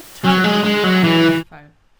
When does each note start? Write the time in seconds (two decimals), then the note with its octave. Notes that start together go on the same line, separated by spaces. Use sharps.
0.24 F#3
0.44 G#3
0.64 G#3
0.84 F#3
1.04 E3